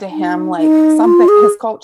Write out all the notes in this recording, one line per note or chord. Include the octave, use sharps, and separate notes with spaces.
D#4
D#4
F4
G#4